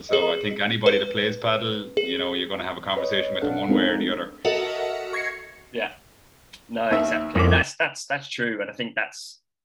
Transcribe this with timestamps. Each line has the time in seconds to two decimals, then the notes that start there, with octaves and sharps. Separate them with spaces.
0.13 G#4
0.86 B4
1.97 G#4
2.97 B4 C#5 D#5
3.41 B1 D4 A4 F5 F#5
3.68 G#3 A3 C4 D#4 G#4 A#4
4.45 F#4 A4 A#4 D#5 E5 F#5
5.13 C#6 G#6 A#6 C7 C#7
6.91 D#2 E5
7.35 C2 F2 D6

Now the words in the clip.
So I think anybody that plays paddle, you know, you're going to have a conversation with them one way or the other. Yeah. No, exactly. That's that's that's true, and I think that's